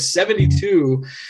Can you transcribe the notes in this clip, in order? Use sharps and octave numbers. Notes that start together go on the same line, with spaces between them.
F2 C#3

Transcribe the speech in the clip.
72.